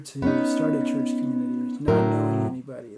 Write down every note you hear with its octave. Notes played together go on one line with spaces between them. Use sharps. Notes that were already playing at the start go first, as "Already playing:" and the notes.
B3 C#4 D#4
A2 F#3 A#4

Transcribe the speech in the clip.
to start a church community, not knowing anybody,